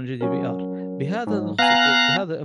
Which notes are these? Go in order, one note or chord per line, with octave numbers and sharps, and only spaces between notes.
F#3 C#4 A#4
G#2 F#3
B3 F5 G#5 A#5 F#6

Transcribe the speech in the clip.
ال GDPR بهذا بهذا